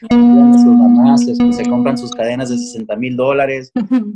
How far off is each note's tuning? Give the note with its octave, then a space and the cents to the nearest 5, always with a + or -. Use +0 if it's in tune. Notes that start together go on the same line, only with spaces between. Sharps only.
B3 -45
B3 -30